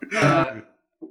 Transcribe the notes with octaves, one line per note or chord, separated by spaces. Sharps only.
D3
E3